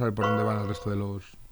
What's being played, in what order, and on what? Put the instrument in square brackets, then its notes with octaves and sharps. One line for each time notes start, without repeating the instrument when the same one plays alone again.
[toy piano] B4 C5 F5 B5 C#6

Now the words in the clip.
a ver por dónde van el resto de los